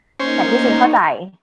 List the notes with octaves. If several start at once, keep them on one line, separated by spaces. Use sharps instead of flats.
A#3 C#4 D#4 C5